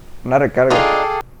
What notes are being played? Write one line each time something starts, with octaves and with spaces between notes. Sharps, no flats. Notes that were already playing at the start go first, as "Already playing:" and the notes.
D4 D#4 F4 G#4 A4 F5 G5 D6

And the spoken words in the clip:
una recarga.